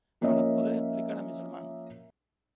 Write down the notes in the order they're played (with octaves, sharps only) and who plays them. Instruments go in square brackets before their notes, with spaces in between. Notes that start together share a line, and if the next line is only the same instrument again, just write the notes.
[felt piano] F3 A#3 C#4 C#5 D#5 E5